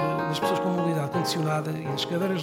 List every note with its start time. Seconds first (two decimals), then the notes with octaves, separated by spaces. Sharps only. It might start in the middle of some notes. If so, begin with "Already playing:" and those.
Already playing: D#3 F#3 A#3 C#4 F4
0.19 D#4
0.42 D#3 F#3 A#3 C#4
0.78 C#4
1.14 C3 D#3 G#3 C4
1.85 C3 D#3 G#3
2.21 C#4